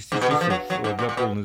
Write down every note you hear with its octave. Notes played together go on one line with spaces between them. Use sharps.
G#2
B2
D3
F3
F#3
F#3
G#2
A#2
A#2
B2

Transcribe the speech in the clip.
6 часов э, для полной